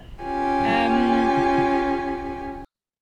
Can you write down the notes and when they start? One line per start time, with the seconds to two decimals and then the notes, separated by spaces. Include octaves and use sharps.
0.23 C#4 F4 G4 G#5